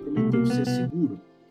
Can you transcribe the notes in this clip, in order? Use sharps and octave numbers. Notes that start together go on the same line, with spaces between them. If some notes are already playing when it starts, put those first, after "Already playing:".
C2 B2 A3
A#3
B3
B3